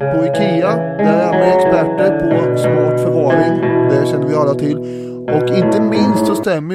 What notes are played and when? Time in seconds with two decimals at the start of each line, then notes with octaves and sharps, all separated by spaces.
0.01 C#3
0.34 E3
0.66 E3
0.99 G#3
1.32 F#3
1.65 E3
1.98 D3
2.31 B2
2.64 B2
3.30 E3
3.63 B2
5.28 B2
5.62 A2
5.95 G#2
6.16 A2